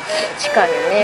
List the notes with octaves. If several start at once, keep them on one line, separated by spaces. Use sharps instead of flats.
D#5
D5
B4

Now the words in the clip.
地下にね。